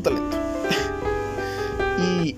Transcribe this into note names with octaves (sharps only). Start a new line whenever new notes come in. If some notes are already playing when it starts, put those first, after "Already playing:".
D4
E4
G4
G#4
G#4
G4
G#4
G4
G#4